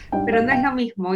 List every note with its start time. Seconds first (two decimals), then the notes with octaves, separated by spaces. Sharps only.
0.12 G#2 G3 D4 G5
0.32 F5
0.52 G5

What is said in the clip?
pero no es lo mismo.